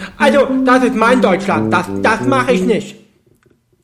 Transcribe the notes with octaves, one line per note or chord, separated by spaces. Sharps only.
A3
C4
G3
A2
G2
B2
F#3